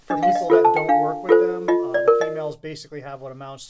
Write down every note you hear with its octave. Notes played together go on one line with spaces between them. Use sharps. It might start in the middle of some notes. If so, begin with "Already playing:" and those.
D4 D#5
F5
D#5
F4 A4 C5
A5
G5
D4 F5
F4 A4 C5
F4 D#5
D5
A#4
D#5